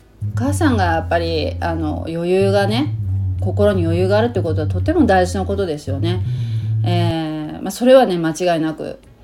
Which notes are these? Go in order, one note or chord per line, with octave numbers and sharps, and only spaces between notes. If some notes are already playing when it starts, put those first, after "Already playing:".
G#2
G#2
G2
G2
F#2
F2
F2
A2
G#2
A2
A#2
A2
G#2
F#2
G2
F#2
F#2
G#2
G2
F2
G2
G2
G#2
G#2
G2
G2
F#2
E2
F2
G2
G#2
A2
G2
B2
A#2
A2
A2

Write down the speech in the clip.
母さんがやっぱりあの余裕がね心に余裕があるってことはとても大事なことですよね。えー、まあ、それはね間違いなく